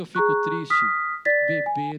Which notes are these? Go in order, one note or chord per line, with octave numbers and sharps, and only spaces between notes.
G#4 A#5 C#6 F#6
D#6 F6 B6
D5 A6 B6
G#5